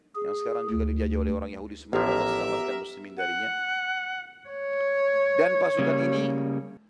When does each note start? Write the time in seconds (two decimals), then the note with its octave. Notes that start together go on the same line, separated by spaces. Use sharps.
0.16 G#4
0.70 D2
1.93 A1 F3 B3 G4 A#4 E5 A#5
3.17 F#5
4.49 C#5
5.79 C#3 G3 A#3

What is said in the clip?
yang sekarang juga dijajah oleh orang Yahudi semoga Allah selamatkan muslimin darinya dan pasukan ini